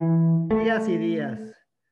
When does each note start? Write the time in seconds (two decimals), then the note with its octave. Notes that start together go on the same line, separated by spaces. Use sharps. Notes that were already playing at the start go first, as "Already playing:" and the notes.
Already playing: E3
0.51 A3